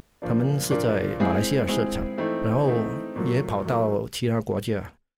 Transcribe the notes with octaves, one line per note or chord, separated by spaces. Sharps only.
A#2 F3 A#3 D4
A#2 F3 A#3 D4
G#3 C4 E4 G#4
G#3 C4 E4 G#4
E3 A3 C4 D#4
E3 A3 C4 D#4
A#2 F#3 A3
A#2 F#3 A3